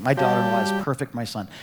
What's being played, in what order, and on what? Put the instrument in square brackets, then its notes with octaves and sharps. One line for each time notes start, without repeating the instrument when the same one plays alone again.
[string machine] G3 [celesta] F#4 C#5 F5 [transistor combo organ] G4 [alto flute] A5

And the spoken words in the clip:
My daughter-in-law is perfect, my son.